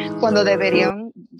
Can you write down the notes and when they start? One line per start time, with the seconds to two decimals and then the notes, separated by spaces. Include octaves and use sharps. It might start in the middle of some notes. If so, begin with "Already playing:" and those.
Already playing: A2 E3 G#3 D#4
0.26 A2 B4
0.73 E3 G#3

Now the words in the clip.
Cuando deberían,